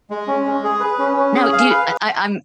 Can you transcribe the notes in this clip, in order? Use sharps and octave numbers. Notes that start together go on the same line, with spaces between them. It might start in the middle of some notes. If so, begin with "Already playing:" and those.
G#3
C#4
G#3
G#4
B4
C#4
C#4
G#4
F5
B4